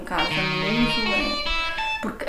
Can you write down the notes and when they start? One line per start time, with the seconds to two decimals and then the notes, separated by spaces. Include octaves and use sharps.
0.19 A#4
0.31 D#3
0.63 D#3
0.89 A#4
1.06 F#4
1.20 D5
1.46 E4
1.78 A5